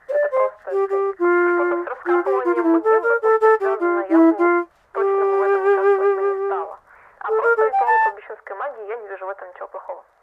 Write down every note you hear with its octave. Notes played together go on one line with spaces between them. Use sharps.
C5
D5
C5
G4
G4
F4
F4
G4
F4
F4
E4
A4
A#4
A4
A4
G4
F4
E4
F4
G4
A4
A#4
A4
G5
A5